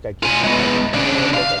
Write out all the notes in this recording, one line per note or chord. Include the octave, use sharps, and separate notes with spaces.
F4 G#5
G#3 B3
C#3 D4
F5